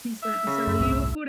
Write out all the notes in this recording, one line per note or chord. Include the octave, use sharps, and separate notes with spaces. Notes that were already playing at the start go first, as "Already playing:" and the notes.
E5
C#3
F#2
G1 C2 A2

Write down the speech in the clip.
sí, salió por